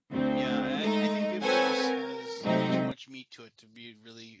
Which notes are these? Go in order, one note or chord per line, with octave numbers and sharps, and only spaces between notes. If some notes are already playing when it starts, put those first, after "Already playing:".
D2 C4
G#3 A3 D#4
C4 A4 B4 C#5 F#5 G#5
A#4
G#2 C3 F#3 A3 C4 D#4